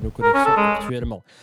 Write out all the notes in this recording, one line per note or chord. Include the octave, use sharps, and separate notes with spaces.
A#4
C#4
A4
G#3